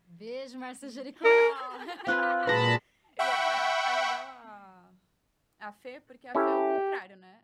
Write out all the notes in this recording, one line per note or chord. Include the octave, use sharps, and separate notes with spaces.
A#4
C4 F4 B4 F5 F#6
A#2 F#3 G#3 B4 A5 B5 A#6
E5 F#5 G5 B5 C#6
C#4 E4 G4 A4